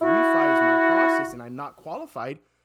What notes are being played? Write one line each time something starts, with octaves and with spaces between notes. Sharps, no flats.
E4 F#4